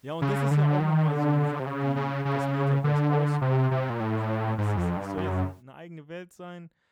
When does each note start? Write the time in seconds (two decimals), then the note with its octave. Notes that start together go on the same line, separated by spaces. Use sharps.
0.22 C#3
0.51 D3
0.80 D#3
1.08 D3
1.60 C3
1.67 C#3
1.96 C#3
2.25 C#3
2.84 D3
3.41 C3
3.71 C3
3.90 A#2
4.00 A2
4.58 G#2
4.77 F2
4.97 G2
5.17 F#2